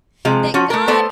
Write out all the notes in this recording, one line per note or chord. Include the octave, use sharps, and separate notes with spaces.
C3 F3 G#3
F3 C#4 F#4
A3 A#4
A3 B3 A4 C5 D5